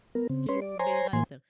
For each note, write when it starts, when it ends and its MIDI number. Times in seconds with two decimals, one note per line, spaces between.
0.15 0.27 59
0.15 0.27 70
0.29 0.46 49
0.29 0.46 60
0.49 0.60 61
0.49 0.60 71
0.49 0.60 73
0.49 0.60 84
0.62 0.78 74
0.79 1.07 72
0.79 1.07 73
0.79 1.07 80
0.79 1.07 82
0.79 1.07 84
1.13 1.24 45
1.13 1.24 52
1.13 1.24 58
1.13 1.24 80
1.13 1.24 84